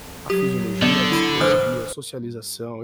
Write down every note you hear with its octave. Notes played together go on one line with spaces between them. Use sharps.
F#3 G4 D#6
D3 B3 D5
E4 B5
E3 B4 C5 D#6 F6